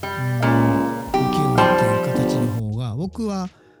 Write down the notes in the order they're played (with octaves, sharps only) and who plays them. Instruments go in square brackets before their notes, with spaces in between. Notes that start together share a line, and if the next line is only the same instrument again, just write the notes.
[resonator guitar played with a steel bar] G3
[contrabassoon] C#2 [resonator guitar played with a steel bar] A#2
[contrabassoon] B1 [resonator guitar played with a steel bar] G4
[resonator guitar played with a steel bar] F3 G3 C5
[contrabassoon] G1